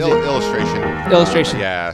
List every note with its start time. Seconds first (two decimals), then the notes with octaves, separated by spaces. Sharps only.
0.11 E2 A#4
0.35 G#3
0.59 E2
0.83 D#2
1.06 F#3
1.30 B3